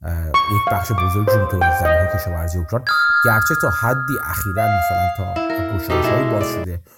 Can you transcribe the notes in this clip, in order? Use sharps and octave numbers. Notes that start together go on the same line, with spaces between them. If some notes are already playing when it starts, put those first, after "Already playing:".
C#6
F5
D6
C5
G5
D#5
D#6 F6 G#6
F5
E4
A#4
B2 D#4 G4 A4
G#3 E4
D5